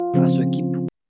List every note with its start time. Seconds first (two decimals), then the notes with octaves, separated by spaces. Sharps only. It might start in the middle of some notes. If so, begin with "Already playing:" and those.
Already playing: F4
0.14 C#3 F3 C4